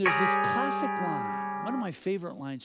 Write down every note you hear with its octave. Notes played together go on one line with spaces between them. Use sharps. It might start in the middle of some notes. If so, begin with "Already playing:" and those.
G3 G4 G#4 A#4 C#5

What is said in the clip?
there's this classic line, one of my favorite lines